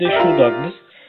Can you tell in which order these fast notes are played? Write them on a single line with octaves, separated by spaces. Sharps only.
G4 D5 E5 A#4 F4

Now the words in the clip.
de şu Douglas.